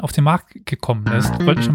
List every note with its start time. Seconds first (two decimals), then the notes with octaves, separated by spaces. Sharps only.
1.06 G#2
1.24 A#1
1.40 F3
1.56 A#2